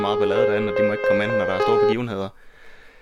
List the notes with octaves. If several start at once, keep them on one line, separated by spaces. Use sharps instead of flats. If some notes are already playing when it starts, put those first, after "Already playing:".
Already playing: G#4
C5
C5
C5
C5
G#4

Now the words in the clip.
meget ballade derinde, at de må ikke komme ind, når der er store begivenheder.